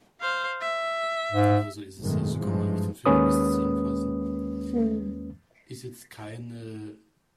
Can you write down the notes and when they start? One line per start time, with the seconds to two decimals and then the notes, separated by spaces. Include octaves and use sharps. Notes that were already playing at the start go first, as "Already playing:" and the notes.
0.21 C5 F5
0.61 E5
1.32 G#2
2.01 G#1 F#2 B2 D#3 G#3 A3
2.37 G2 E3 F3 G#3
3.06 D#2 G#3 A#3 C#4 B4 D#6